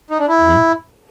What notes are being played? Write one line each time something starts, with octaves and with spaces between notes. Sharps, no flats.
D#4
D4
E4